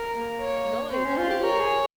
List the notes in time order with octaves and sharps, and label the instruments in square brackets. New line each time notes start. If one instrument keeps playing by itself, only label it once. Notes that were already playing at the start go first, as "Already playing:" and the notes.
Already playing: [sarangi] A#4
[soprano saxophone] A#3
[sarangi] C#5
[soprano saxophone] C4 [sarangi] C5
[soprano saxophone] C#4
F4
G4
[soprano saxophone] A#4 [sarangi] C#5
[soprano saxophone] G#4